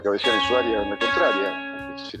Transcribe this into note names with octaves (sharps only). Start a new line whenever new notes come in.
C#4 C#5
C#4 C#5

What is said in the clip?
cabecear en su área en la contraria. Sin